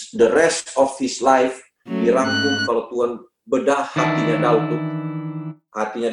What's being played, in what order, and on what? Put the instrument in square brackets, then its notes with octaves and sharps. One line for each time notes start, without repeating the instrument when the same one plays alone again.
[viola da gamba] F#3 A3 [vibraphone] C#4
[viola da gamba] G#2 [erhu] F#6
[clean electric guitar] D#3 E3 D4 E4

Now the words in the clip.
the rest of his life dirangkum kalau Tuhan bedah hatinya Daud tuh. Hatinya